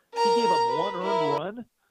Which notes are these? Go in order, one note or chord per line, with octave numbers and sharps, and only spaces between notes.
A#4 A#5
B4
E4 A#4